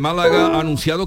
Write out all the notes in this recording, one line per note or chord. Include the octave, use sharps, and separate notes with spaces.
B4
G#4
E4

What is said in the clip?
Málaga ha anunciado